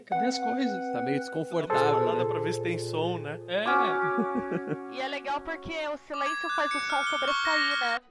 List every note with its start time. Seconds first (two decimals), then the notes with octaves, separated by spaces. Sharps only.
0.12 C4 B4 F#5
1.70 A#2 G#4 A4 C5
3.65 C#4 F#4 D6
6.14 D6
6.26 G#6
6.49 F#6
6.71 C#7
6.90 F6
7.07 G7
7.28 C#6
7.45 A#6
7.71 F6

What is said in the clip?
Cadê as coisas? Tá meio desconfortável, né? pra ver se tem som, né? É, E é legal porque o silêncio faz o som sobressair, né?